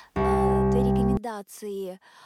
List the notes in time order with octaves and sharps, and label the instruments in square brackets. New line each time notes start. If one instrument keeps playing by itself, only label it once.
[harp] C2